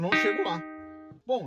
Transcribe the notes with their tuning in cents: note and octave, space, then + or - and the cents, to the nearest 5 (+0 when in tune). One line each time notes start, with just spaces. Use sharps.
D#4 +0 G4 +0